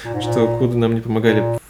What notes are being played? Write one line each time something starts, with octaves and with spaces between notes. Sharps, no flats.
A#2
G#2
A#2
A#2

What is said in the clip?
что курды нам не помогали